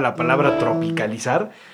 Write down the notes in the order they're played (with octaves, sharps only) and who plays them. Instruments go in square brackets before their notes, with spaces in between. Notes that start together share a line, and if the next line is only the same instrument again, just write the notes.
[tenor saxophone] E3
[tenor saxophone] D3 [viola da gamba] E4
[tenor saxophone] E3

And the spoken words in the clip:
la palabra tropicalizar